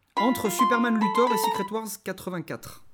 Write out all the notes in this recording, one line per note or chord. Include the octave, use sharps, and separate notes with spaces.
F4 B5
F4
C6
F4
A4 B5
C6
A4 B5
A#5
B5